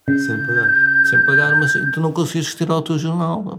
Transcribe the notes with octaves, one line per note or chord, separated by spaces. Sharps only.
C#3 G6